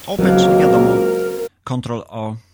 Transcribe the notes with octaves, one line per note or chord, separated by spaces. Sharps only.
C#2 F#3 A#3 C4 F#4 A#4